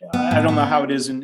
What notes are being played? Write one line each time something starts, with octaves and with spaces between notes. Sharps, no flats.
B3
A2
B3